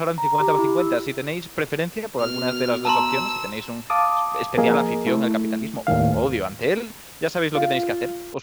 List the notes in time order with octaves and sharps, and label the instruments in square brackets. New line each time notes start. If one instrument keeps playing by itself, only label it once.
[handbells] A#5
G4
E4
E6
[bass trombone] B2 [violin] F6
[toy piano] A5 A#5 C6 [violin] E6
[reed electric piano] F5 A5 D6 D#6
F3 A#3 G#4 A#4 D#5
A3 E4
D#2 A2 D#3 F5
[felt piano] F4